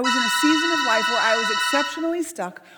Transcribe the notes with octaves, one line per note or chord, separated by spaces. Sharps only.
B5 E6 F#6 A#6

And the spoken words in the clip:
was in a season of life where I was exceptionally stuck